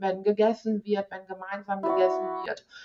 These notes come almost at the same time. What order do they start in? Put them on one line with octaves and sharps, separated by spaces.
E4 D5 F#4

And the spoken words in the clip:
wenn gegessen wird, wenn gemeinsam gegessen wird.